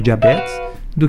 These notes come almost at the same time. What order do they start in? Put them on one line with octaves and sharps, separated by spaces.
E5 B4 F5 F#4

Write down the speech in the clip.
diabetes do